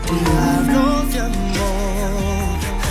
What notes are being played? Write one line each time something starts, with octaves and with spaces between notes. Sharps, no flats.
E3 E4
D#3 D#4
B3
C#4
B3
C#4
B3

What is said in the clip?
te hablo de amor.